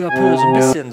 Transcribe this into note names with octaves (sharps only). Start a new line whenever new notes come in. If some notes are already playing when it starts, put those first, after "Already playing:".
C3 G#5
G#5
C3 A#5
G#5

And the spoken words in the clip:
Peu à peu, so ein bisschen, Ja.